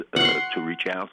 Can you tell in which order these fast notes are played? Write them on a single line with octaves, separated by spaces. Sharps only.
F#5 C#6 C6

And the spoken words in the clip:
uh, to reach out